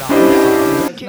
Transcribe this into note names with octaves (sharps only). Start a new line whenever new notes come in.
C#4 D4 E4 G4 C5 D#5